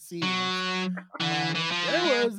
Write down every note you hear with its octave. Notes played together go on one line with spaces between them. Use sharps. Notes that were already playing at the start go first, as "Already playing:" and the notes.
F#3
E3
E3
F3
E3
G#3